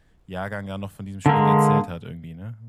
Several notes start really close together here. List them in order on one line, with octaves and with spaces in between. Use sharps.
D3 A#3 G#3